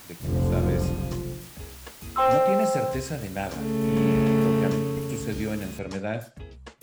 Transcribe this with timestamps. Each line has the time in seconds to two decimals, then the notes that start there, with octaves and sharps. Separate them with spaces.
0.22 F1 B1 F2 D3 F3
2.16 C5 G5 C6 E6
3.56 C#3 A3